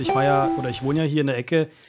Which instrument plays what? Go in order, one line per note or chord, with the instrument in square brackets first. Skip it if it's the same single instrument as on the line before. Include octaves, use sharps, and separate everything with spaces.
[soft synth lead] E4
[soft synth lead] G4 [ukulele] G5
[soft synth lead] G4
E4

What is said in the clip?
Ich war ja, oder ich wohne ja hier in der Ecke,